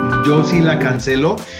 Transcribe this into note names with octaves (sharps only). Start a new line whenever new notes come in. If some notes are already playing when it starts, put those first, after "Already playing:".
Already playing: B2 G3 D4 D6 F#6
D6 F#6
D3 F#3 B3 D4
C#3 G3